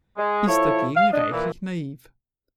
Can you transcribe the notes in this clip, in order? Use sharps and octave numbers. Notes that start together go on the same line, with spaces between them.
G#3
F3 E4 A4 C#5
F5
D4 D#5
A#2 E3